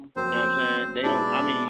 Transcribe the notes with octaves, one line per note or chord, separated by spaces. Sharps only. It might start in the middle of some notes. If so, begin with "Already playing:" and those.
F2 C#3 F#3 A#3 C4 C#4 C5
B2 G#3 B3 D4 E4 D5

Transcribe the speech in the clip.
know what I'm saying? They don't. I mean,